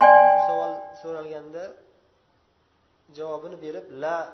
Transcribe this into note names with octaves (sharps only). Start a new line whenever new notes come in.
D5 G5 G#5 C6